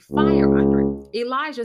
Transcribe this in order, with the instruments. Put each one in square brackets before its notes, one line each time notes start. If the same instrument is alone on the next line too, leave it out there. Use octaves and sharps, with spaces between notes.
[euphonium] C#2